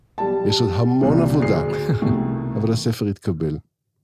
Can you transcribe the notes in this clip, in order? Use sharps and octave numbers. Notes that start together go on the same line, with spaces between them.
B1 G3 A5
C2 A#2
D2 D4 G#4 C7
C2 B2 D#3 A3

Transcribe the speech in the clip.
יש עוד המון עבודה, אבל הספר יתקבל.